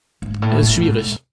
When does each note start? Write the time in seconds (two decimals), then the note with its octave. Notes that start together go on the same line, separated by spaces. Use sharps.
0.22 G#2
0.42 A2
0.62 A2
0.82 G#2